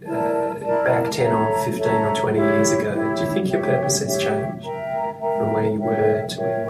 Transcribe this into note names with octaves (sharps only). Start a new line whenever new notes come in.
E4 A#4 D5 A5
E4 A#4 D5 A5
A4 C#5 E5 A#5
A4 C#5 E5 A#5
E4 G4 C#5
E4 G4 C#5
G4 C#5 E5 G5
G4 C#5 E5 G5
A#4 E5 G5 A#5
A#4 E5 G5 A#5
A#4 C#5 E5 G5
A#4 C#5 E5 G5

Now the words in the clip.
uh, back 10 or 15 or 20 years ago, do you think your purpose has changed from where you were to where you